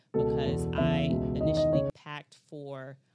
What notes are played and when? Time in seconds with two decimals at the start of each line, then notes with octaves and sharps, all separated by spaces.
0.14 C#2 B2 A4
0.46 E2 B2
0.78 E2 C#3 E3 E5
1.10 C#2 B2
1.41 E2 D#3 D#5
1.57 D#5
1.73 C#3 C#5